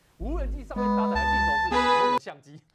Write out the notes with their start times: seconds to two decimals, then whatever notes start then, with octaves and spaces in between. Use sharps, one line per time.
0.21 G#1
0.76 G#3 B3
1.15 C#2 A5
1.71 B3 G#4 B4